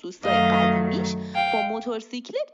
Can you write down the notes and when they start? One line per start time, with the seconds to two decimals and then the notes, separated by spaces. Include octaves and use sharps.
0.24 F#2 D#3 F#3 A3 D#5 F5
1.35 F5 G5